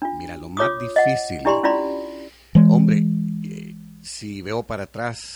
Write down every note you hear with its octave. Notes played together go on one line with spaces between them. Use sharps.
D4 F4
F4 C#5 D6 D#6
D#5 F#5
D4 E4 G4 D5 B5 C6
C#4 E4 F4 D5 B5 C6
E3 G#3